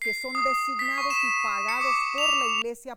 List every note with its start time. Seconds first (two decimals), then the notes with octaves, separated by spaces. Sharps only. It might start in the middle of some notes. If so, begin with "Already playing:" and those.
0.02 C7
0.35 D#6
0.79 B6
0.98 C#6
1.10 E7
1.69 C#7
1.81 D6
2.18 F7